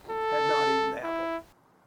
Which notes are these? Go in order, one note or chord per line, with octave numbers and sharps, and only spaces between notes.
A4
E4